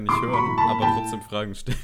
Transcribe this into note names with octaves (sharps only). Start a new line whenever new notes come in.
A2 C6 D6
F#3
B5 C#6
A2
A5 B5
A#3
A2 G5 A5